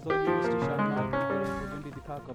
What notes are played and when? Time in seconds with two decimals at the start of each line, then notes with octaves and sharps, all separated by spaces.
0.10 G4
0.27 F3
0.44 A#3
0.62 C#3
0.79 G#3
0.96 C3
1.13 C#4
1.30 G3